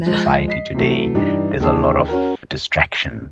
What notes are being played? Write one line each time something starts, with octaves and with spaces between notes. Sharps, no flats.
F3 G#3
D#5 B6 C7
C3 E3 F#3 A3
G2 E3 D4 D#4 G4
D#2 E3 D4 G#4 A5 E6
C#4 F#4 A#4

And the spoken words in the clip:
Nah. society today. There's a lot of distraction.